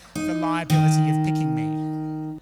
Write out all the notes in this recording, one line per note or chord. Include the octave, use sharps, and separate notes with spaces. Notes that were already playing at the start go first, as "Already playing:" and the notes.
D#4
D#3